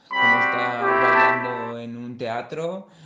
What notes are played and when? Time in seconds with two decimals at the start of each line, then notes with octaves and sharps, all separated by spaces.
0.12 G3 C4 F#4 B5
0.80 A3 C4 E4 G4
1.15 A5